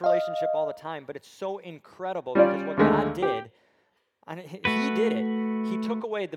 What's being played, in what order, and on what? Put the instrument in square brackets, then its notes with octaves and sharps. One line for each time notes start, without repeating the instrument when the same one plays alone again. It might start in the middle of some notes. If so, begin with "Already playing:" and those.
[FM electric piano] D#5 F5
[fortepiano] G3 C#4 F4 D5
D#2 D3 G#3 A3
G4
[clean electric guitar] A3 F#4 B4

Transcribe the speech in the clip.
relationship all the time, but it's so incredible because what God did, He did it he took away the